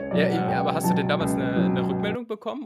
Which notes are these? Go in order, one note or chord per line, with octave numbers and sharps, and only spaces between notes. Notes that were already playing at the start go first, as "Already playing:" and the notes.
Already playing: C#2 C#5
B2 F#3 D5
F#5
C#2 G5
B2 F#3 A5
C#2
B2 F#3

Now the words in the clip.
Ja, Ja. ich- aber hast du denn damals eine, eine Rückmeldung bekommen?